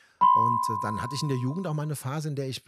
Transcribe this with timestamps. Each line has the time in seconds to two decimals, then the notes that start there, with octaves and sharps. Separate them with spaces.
0.21 B5 C6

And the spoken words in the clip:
Und äh, dann hatte ich in der Jugend auch mal eine Phase, in der ich